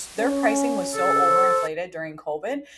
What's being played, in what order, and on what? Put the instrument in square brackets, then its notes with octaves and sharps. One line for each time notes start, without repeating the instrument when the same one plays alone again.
[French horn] C#4
[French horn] C#3 [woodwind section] A4
[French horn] C5